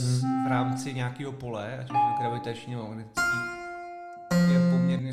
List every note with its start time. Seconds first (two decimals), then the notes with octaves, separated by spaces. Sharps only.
0.19 C4
1.90 D4 G#5
3.17 F4
4.31 F3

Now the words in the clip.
hmm. v rámci nějakého pole, ať už je to gravitační nebo magnetický, je poměrně